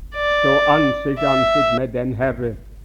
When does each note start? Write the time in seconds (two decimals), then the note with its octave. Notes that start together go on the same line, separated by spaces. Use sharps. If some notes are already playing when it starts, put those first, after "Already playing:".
0.15 D5
1.19 E5